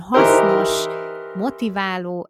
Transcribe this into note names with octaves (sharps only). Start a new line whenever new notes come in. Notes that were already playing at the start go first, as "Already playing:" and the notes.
E3 D#4 G4 A#4 C5